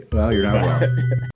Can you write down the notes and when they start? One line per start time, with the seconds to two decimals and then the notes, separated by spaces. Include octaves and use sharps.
0.12 D#2
0.32 G4
0.49 B2